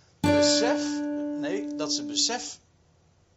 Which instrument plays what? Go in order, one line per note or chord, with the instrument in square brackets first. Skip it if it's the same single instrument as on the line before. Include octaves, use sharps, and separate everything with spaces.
[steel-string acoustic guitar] D4 C#5 D5